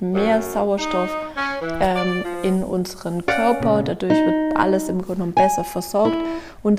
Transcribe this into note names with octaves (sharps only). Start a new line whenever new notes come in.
F#2
D#4
C#4
E3
D5
F3
C#4 D5 F5 F#5
A#2 C#3
D#4
G#5
E4